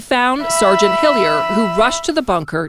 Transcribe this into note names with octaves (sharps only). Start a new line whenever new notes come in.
E5 B5